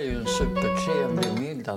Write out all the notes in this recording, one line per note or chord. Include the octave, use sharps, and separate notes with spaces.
G#3
F#3 B4
F#3
C#5
B4
E3
F#3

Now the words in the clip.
är ju en supertrevlig middag.